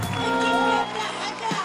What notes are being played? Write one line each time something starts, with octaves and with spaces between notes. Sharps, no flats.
C4 A#4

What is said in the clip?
Et qui de la